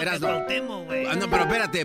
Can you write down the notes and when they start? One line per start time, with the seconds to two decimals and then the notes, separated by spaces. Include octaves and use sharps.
0.22 F#4 E5 F#5
0.47 C4
0.90 C4
1.14 A#3
1.31 F#4 G4 A#4 G5 G#5
1.49 A4